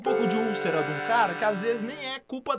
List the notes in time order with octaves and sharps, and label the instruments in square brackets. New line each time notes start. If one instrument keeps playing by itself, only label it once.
[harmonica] D3 G3 [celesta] G4 A4 C5 [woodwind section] F5 F#5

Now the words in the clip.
pouco de úlcera de um cara que às vezes nem é culpa